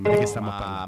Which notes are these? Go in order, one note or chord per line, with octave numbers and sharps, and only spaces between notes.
G#3